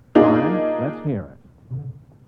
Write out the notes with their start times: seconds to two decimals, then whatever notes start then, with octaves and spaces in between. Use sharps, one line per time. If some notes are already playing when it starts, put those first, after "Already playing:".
0.15 A#3 D4 D#4 F4 G#4